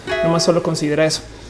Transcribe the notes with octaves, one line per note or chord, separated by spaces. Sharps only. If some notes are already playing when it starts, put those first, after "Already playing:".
F#4 G#4 E5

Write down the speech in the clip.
No más solo considera eso.